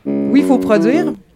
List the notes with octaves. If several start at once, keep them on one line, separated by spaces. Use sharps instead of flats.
C#2
F#2
E3
D#2